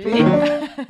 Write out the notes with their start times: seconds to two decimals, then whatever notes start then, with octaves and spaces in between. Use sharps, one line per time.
0.05 A3
0.12 A#3
0.19 D#3
0.26 F#3
0.33 D4